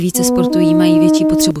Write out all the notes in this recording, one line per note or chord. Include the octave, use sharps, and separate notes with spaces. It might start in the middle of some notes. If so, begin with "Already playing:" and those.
B3
D#4
D#4